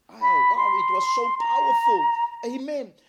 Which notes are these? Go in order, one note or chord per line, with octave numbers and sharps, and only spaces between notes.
B5
C6
A#5